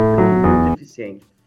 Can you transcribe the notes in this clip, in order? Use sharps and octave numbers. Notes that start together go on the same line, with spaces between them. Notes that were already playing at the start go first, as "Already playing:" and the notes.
Already playing: A2
F#3
E2